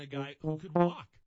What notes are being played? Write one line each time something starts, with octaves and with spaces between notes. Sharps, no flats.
C#3
D#3
F3